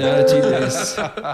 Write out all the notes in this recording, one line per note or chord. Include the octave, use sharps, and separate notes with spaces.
C4 A4 C5